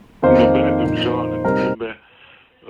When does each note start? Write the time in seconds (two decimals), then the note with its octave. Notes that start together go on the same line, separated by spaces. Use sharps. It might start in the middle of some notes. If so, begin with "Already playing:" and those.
0.22 F2 D#3 A#3 D#4 C5
0.83 A#2 F3 A#3 D#4
1.44 C3 G3 C4 D#4 A#4